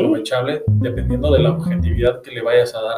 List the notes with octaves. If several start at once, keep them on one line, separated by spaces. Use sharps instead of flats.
G#2
C4
B1
B3
E2
D#3
E3
F3
E2
G#1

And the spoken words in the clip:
aprovechable dependiendo de la objetividad que le vayas a dar.